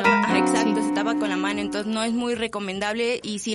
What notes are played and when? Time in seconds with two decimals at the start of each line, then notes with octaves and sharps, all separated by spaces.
0.04 G#3 A#4 F5 B5 F6 D#7 E7
0.28 F#3 C4 D4 F#4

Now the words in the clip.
tapa- ajá, exacto, se tapa con la mano, entonces no es muy recomendable y si